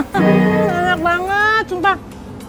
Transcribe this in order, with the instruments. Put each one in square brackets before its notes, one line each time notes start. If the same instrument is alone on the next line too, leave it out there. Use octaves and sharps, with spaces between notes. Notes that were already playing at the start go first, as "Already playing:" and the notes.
[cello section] F#2 D#3 B3 G#4 D#5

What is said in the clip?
enak banget, sumpah.